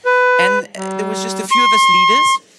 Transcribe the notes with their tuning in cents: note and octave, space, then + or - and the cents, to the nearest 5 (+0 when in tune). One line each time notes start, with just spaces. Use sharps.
B4 +15
G3 -45
C6 +40